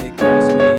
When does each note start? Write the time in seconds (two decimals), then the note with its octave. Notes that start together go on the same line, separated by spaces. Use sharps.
0.20 D3 G#3 B3 C#5
0.60 C#5